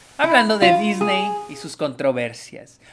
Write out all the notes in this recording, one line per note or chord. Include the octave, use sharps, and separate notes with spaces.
E4
F4
G#4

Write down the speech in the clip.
hablando de Disney y sus controversias.